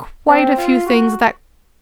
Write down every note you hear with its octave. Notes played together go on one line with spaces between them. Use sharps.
C4
F4
F#4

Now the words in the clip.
quite a few things that